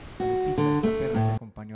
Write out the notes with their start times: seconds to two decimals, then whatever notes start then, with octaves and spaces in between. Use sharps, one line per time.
0.20 F#4
0.58 D3
0.83 A3
1.14 A2